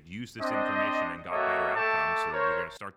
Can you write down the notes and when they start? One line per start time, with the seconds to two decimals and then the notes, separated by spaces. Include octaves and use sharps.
0.41 C4 D4 D#5
1.31 A#3 F#4 A4 C#5 D#5 E5
1.76 A3 A4 E5 G5 A5 D6
2.32 A#4 C5 C#5